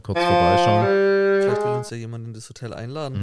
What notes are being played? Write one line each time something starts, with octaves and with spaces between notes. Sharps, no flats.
F3
G3
G#3